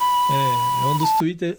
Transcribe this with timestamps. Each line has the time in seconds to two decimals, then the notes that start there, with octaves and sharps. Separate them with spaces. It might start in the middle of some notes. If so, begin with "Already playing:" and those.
Already playing: B5
0.99 B5
1.03 A5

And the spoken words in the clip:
É, é um dos Twitter.